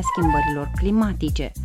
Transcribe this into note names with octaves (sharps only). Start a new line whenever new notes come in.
C6
B5
A#4
G#5
A5